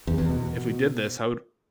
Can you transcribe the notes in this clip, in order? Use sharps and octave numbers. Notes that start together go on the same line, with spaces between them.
E2
E2
B2